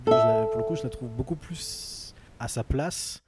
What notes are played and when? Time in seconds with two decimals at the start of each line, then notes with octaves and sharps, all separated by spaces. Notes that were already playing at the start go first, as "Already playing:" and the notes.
0.07 A4 E5